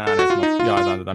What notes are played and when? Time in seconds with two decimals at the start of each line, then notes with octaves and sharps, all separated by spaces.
0.07 A4
0.19 F#4
0.30 F4
0.43 D#4
0.60 F4
0.77 F4